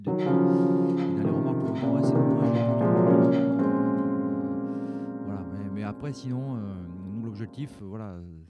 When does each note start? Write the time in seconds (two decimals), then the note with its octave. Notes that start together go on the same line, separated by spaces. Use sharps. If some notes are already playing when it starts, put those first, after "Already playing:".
0.07 D#3 F#3
0.26 C#3 F3
1.25 C3 D#3
1.63 C3
1.83 A#2 C#3
2.03 C3 D#3
2.15 C3 D#3
2.29 C3
2.42 A#2
2.55 A#2
2.68 C3
2.81 F3 G#3
2.94 F#3 A#3
3.07 A#3 C#4
3.51 C#4
3.59 G#3 C4